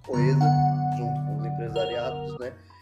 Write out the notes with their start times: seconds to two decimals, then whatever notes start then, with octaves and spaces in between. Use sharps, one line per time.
0.13 F#2 D3 F#3 B3 A#5
0.41 F#5
1.76 A#4